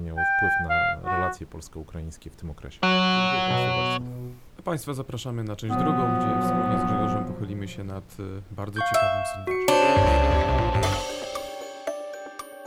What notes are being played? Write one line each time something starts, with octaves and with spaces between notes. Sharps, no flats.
G5
F5
F#4
F#3 C#5 F#5
B2
A#1 F3 F#3 B3
F5 C#6 G6
E5
F#4 C#7
D4 C5 C#5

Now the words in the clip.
miały wpływ na relacje polsko-ukraińskie w tym okresie. Dziękuję Państwu bardzo. A Państwa zapraszamy na część drugą, gdzie wspólnie z Grzegorzem pochylimy się nad bardzo ciekawym sondażem.